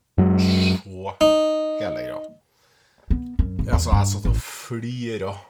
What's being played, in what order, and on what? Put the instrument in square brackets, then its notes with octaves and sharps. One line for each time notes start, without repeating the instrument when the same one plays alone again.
[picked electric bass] F#2 F#3 G#3
[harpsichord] D#4
[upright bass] B3
F#2
G#1
E2
G2
A1